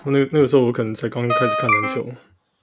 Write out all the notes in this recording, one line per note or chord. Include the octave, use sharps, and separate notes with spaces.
D#5
D6 C7
C4